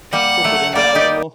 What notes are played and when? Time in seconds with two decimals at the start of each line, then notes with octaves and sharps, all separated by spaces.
0.13 G3 A#3 F#5
0.44 F#3 A3
0.74 G3 A#3 D5
0.95 D#4 G4